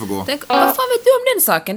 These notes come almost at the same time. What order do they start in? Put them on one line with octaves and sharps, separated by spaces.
B3 C#4 G4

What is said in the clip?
inte få gå. Tänk, vad fan vet du om den saken?